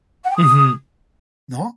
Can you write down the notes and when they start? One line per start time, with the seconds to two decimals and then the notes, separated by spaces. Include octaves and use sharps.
0.24 F#5
0.30 G5
0.37 D#6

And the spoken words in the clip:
¿No?